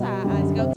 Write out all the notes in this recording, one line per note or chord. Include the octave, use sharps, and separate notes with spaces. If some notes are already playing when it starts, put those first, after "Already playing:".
Already playing: B2 G3 D#5
F#2 D3 G3
C3